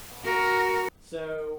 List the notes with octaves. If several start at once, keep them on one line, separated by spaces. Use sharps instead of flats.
F#4 A#4